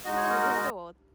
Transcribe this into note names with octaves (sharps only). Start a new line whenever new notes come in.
G#3 D#4 F#4 D#5
C#5
A#4
A#4
G#3